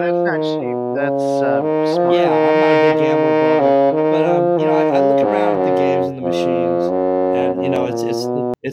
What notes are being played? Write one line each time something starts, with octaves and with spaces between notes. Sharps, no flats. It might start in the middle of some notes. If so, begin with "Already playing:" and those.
Already playing: F3
D#3
B2
C#3
D#3
F3
D#3
D#3
C#3
D#3
F3
D#3
C#3
G#2
F#2
F2
F#2
F#2
A#2
B2